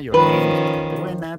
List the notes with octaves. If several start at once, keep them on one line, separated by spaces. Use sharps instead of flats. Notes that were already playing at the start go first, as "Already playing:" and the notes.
D#3 F3 C#4 B4